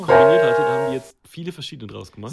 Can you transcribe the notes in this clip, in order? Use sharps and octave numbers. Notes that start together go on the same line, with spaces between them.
A#4 C5 C#5 E5 G#5 A#5